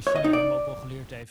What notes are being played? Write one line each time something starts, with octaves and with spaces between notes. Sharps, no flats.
C#5
D#5
D#4
D5